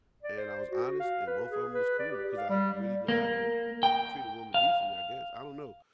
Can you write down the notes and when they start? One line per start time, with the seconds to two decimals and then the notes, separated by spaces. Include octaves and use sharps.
0.23 D5
0.38 C5
0.72 F#4
0.85 F#4
1.00 F5
1.27 B4
1.49 G#4
1.74 B4
1.99 D5
2.12 G4
2.38 F5
2.50 G3
3.08 A#3
3.83 G5
4.54 F5